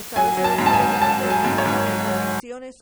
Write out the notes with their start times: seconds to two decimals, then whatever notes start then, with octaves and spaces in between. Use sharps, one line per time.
0.16 F#3 G#5
0.37 F#3
0.44 A5
0.58 G#2
0.66 A5
0.73 G#5
0.80 G#2
1.01 F#3 A5
1.23 F#3
1.30 G#5
1.44 G#2
1.58 C#5
1.66 G#2
1.87 F#3
2.08 F#3